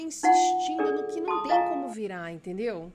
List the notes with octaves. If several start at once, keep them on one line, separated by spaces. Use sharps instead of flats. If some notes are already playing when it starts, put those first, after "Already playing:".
D#4 F4 F#5
D4 G#4 A4 D5
A5 C6 D#6
F4 D#5 F5 G#5 A#5 D6